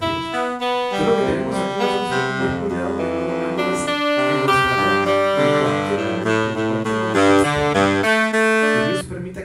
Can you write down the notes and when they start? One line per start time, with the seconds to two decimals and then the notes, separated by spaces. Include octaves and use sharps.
0.02 E4
0.32 B3
0.61 B3
0.91 G3
1.21 C3
1.50 G3
1.80 B3
2.10 C3
2.39 F2
2.69 F2
2.98 E3
3.29 F2
3.58 D4
3.88 D4
4.18 C3
4.47 G4
4.77 G2
5.07 G3
5.36 D3
5.66 G2
5.96 A2
6.25 A2
6.55 A2
6.85 A2
7.15 G2
7.44 D3
7.74 G2
8.04 A3
8.33 A3
8.63 D4